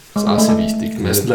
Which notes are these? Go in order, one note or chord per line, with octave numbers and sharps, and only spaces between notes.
G#3
G#3
A3
A3